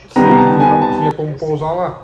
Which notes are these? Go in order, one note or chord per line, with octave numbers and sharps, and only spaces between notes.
D#3 G3 B3 A#5
A5
G#5
A5